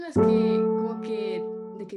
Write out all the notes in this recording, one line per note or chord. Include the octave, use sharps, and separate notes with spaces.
F#3 A3 A4